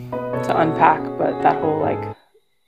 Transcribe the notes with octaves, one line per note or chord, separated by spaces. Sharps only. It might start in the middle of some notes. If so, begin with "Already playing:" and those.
Already playing: B2
B3 B4 D#5
B2 A4 C#5
B3 F#4 A4
C#4 F#4
C#4 G#4
C#4 F#4
G#4
C#3 F#4 A4
G#2 G#4 B4
A4
G#2 G#4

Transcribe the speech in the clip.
to unpack but that whole like